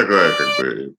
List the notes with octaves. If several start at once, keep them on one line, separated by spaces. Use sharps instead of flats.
D5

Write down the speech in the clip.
такое, как бы,